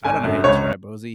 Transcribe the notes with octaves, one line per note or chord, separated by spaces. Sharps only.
G#1 G#5
F#2 D3
C#2 C#5